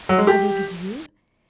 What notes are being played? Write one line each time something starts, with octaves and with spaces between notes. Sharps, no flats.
F#3
G#3
G4